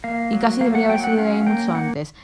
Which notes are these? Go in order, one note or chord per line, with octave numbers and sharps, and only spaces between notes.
A#3 F5
F#3
A#3 F5
F#5
F#3 G5
F#5
C#4 F5
A#3 G5
A#3 F#5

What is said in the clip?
y casi debería haber salido de ahí mucho antes.